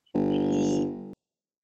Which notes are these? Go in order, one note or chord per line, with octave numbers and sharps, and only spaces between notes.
G1